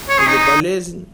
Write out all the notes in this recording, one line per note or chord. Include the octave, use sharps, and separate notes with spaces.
C#5
G#4
D#4